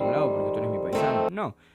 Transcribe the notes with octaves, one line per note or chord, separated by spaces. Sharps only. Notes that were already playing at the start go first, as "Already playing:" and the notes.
Already playing: F2 D#3 G3 C4
F2 D#3 A3 C4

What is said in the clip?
de un lado porque tú eres mi paisano. No,